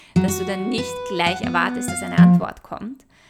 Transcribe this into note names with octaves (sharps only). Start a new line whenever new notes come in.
F#3
F#4
B4
F#5
B3
F5
F3